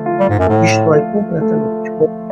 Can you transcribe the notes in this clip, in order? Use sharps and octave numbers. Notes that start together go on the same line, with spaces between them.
G3
G#2
F#2
A2